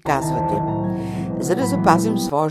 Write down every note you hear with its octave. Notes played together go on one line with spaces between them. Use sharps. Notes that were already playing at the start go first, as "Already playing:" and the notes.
C2 A#5
C3 D#3 A5
E2
C3 D#3 F#3
A2 A#5
F#3 A#3 G#5
A2 A#5
E3 G#3 C4
B2
F#3 A#3
A2 B5
E3 G#3 B3
A#2
G3 B3